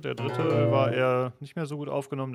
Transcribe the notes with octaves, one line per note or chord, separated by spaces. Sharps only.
A#2
B2
E3
A#2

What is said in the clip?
Der dritte war eher nicht mehr so gut aufgenommen.